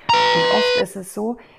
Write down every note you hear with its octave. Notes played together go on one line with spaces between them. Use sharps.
B4 A#5